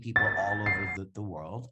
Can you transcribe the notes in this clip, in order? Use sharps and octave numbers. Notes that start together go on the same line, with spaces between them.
A6
C7